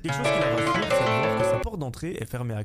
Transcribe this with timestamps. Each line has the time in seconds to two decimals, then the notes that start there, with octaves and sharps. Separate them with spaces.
0.09 C#3
0.25 D3 D4 E4
0.41 D3
0.58 D3
0.67 F4
0.74 D3 E4
0.82 D#4
0.90 F#3 C4 D4
1.06 A3
1.23 A2
1.40 F#3